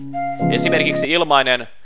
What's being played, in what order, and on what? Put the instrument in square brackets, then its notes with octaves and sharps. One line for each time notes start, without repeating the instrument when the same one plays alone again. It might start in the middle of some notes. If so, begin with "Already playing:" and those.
Already playing: [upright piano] C#3
[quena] F5
[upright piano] C#3 F3 G#3 B3 [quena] F5
[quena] D#5
D#5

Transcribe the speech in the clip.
Esimerkiksi ilmainen